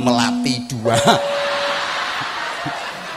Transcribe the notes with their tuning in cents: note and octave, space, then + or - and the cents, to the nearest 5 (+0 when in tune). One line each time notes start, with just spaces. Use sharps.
B3 -15
C#5 +45